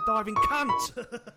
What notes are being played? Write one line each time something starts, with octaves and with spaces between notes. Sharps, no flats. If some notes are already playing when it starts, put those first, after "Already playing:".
Already playing: D#6
C#6
B5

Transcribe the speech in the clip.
diving cunt!